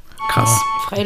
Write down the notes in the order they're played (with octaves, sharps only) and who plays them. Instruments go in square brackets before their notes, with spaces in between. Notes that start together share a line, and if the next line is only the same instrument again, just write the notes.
[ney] A5 [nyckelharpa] C#6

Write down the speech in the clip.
krass. Wow.